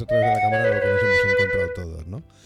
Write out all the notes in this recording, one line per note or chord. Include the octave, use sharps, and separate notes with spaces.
D#5
F#5
F#5
C#5
B4
C#5
B4